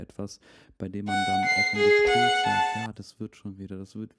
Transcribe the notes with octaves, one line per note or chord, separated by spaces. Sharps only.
F#5
C7
G#4
F#5
A5